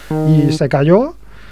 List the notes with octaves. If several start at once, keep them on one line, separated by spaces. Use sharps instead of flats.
D#3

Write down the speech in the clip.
y se cayó